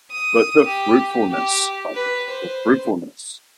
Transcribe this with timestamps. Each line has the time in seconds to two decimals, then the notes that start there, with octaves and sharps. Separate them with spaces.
0.11 D#6
0.66 G4
1.31 G4
1.94 B4
2.30 C5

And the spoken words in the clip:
but the fruitfulness of it, the fruitfulness